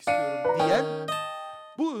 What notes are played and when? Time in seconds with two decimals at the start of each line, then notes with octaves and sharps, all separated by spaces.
0.07 D4 F5 C#7 D#7
0.44 B4 A#5
0.60 D#3 C#4 G5
1.08 D#5 A5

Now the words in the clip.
istiyorum diyen bu